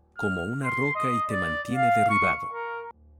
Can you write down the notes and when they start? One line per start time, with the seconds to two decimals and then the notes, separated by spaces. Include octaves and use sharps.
0.17 F6
0.64 C6
0.95 D#5
1.30 D5
1.73 F5
2.10 C#6
2.53 A#4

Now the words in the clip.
como una roca y te mantiene derribado.